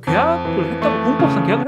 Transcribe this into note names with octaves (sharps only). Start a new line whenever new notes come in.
F2
E3
A3
C#3